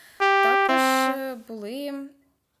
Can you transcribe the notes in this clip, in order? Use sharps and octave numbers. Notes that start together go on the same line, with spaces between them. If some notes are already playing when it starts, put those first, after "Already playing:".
G4
C4